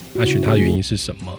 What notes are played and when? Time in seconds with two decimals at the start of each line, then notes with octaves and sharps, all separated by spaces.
0.15 F#4
0.26 C#3 E4
0.48 G#4
0.55 A3